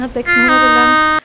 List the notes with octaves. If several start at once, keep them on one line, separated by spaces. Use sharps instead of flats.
F4
D#4